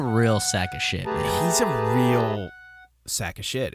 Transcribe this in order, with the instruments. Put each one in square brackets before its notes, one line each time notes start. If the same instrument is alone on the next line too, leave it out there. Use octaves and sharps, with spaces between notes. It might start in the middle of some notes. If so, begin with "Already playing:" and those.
[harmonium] F#5
A3 G4 G#4 B4 A5 A#5
F#5